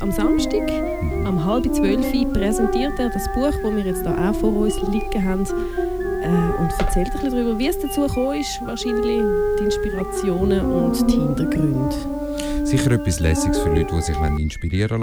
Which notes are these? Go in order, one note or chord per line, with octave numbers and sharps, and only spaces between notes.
E4
D#4
C4
D#4
F4
G4
E4
D4
C4
C#4
F#4
F#4
G4
F#4
F4
E4
F4
F#4
G4
G#4
G4
G4
F4
F#4
G4
G4
G#4
G4
G4
G#4
G4
F#4
F#4
C4
A#3
B3
C4
D#4
D4
D#4
D#4
D4
C#4
D4
C#4
D4
G#4
G4
G4